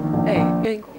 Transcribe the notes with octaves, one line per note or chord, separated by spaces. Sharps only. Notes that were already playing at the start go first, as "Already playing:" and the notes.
Already playing: A#1 D#3
A#1
A#1